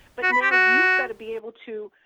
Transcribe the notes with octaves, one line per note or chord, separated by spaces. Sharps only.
F#4
B5
G4
F#4